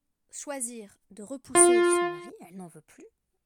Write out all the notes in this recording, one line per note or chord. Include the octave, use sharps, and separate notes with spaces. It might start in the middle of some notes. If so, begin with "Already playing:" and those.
F4